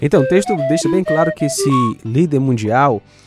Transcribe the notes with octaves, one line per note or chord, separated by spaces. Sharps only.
C5
F#5
E5
E4
D#5
E5
G4
C#6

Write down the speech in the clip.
Então, o texto deixa bem claro que esse líder mundial